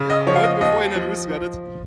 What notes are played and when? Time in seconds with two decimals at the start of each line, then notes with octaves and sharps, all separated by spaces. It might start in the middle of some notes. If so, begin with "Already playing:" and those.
Already playing: C#3
0.10 D#5
0.27 F3 C#5
0.36 F5
0.44 D#5
0.61 D#2 D#5
0.95 F3
1.30 F3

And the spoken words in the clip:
Ja, Leute, bevor ihr nervös werdet,